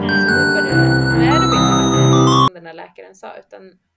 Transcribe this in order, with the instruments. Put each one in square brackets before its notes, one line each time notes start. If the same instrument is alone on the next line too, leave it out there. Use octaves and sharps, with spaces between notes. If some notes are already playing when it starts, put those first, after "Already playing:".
Already playing: [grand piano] F#2 D3 G3 A#3
[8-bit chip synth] G6
[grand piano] F#2 D3 G3 A#3 [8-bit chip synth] F#6
[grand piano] C2 C3 E3
C2 C3 E3
[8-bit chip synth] E6
[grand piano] C2 C3 E3 G3 [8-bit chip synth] D#6
[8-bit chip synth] D#6
[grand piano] C2 C3 E3 G3 [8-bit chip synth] D#6
[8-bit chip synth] D6
C6
C#6